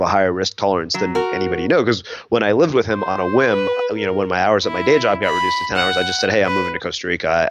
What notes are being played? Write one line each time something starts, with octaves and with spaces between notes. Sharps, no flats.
F#3
F#4 A#4
C5
B4
A#4
E4
B5
F#5
B4